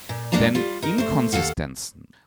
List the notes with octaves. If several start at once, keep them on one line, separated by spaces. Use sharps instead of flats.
A#2
F2 F3 G#3 A#3 D4 A#5
G3 F4
D#4 A#4
A3 C5
D#2 A4 F5 F#5